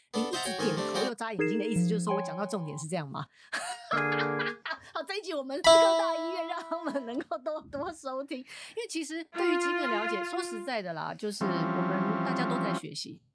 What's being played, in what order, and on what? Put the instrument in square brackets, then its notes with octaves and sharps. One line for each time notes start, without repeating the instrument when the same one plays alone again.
[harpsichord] B3 D4 A4
C5 D#5 E5 F#5 A5 A#5
F#4 C#5 G5
G#2 D#3 A4 G#5
C3 A3 D4
G3 G#3 F#4 G4 D5 F#5
[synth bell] D#4 G#4 A#4 G#6 C7 E7
F3
C#5 G5 G#5 B5 C6
[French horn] D3 [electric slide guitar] A#3 G#4
[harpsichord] E4 B5
[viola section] F4
[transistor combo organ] E3 F3 G3 C4 C#4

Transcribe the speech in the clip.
你一直点头又眨眼睛的意思，就是说我讲到重点是这样吗？好，这一集我们各大医院让他们能够多多收听，因为其实对于疾病的了解，说实在的啦，就是我们大家都在学习。